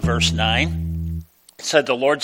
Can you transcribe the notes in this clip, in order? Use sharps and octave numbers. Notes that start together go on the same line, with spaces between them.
E2 E3